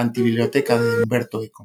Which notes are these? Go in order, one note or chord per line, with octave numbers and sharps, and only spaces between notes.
F#4
G#4
A4
A#4